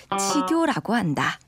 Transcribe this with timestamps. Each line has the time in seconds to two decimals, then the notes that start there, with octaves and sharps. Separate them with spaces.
0.12 G3
0.30 F#3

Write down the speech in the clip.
치교라고 한다.